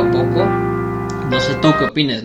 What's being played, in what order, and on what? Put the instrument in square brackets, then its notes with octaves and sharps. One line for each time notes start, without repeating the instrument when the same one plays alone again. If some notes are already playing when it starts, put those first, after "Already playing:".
Already playing: [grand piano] C2 A#2 F3 F4
G4
C5
D#5